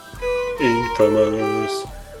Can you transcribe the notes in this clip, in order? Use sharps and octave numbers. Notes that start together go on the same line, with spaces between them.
B4
A#4
A4
G4